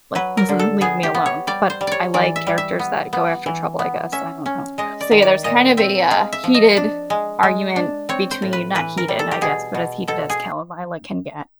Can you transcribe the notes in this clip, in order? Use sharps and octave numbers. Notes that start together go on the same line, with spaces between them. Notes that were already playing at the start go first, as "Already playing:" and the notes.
F#3 B4
A#4
D3
A4
B3 G#4
G4
B3
C#5
G3 D5
C5
G3
C#5 D5
E3 D5
E5
G3
E5
B3
B3
E3
B3
C#4 E5
C#4
G#3 D#5
D5
D#3
D5
A#2 D#5
C4 E5
G#3 F5
E5
F3
D#5
D4
G#3
G#3
D4
C4 C#5
C5
A2
B4
E3 B4
A#4
G3
A4
G4
B2 G#4
B2
B2 A4
G#4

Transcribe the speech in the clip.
Like, just Mhm. leave me alone. But I like characters that go after trouble. I guess I don't know. So yeah, there's kind of a uh, heated argument between not heated, I guess, but as heated as Kell and Lila can get.